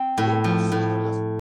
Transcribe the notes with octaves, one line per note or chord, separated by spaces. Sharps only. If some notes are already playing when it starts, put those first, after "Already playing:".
Already playing: C4
A2
F3
A2